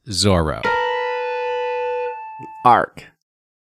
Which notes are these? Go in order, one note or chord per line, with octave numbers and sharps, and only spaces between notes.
A#4 B4 A5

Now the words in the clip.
Zorro. Arc.